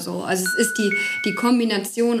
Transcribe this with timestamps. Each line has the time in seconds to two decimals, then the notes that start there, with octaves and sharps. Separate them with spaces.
0.46 F#6
0.91 C#7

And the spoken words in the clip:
so. Also es ist die, die Kombination